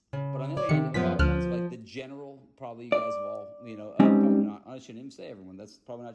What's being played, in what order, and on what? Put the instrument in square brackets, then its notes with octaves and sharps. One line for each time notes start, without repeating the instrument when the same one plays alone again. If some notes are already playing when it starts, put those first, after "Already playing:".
[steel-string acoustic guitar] C#3
C#5 D5
[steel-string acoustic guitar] C3 [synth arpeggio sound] D#3 C#7
[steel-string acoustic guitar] F#2 F3 B3 [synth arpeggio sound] B6
[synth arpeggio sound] D2 F6 F#6 [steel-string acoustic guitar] F3
[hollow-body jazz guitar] D5
G3 G#3 C4 C#4 D#4